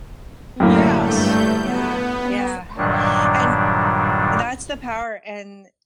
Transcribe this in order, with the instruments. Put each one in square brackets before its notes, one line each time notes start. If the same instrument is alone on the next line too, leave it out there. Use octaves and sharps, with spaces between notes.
[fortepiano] F#2 A2 A#3 [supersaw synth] D3 A3
[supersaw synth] G2 A3 G6
B3
[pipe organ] G2 A#2 D#3 F#3 G3 D4